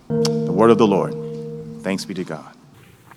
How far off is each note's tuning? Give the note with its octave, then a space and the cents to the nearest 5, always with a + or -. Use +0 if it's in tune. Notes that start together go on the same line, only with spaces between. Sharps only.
D#3 +5 A3 +45 A#4 +0